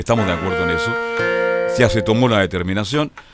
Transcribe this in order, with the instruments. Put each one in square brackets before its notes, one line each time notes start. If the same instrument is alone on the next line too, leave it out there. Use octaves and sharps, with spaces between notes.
[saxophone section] C#3 A3
A#3 A#4
[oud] F3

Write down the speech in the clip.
estamos de acuerdo en eso, ya se tomó una determinación,